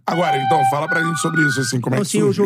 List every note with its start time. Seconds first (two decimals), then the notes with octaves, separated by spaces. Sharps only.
0.09 F#5
0.25 G5
0.87 F#6
1.03 D6
1.13 D6
1.18 D#6
1.34 F#6
1.50 G6